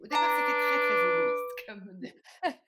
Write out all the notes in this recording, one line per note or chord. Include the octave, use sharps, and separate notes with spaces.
D4 B4 A5 A#5 D6